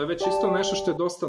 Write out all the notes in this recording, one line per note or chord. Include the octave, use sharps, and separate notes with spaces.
G4 D5 G5 A5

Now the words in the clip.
je već isto nešto što je dosta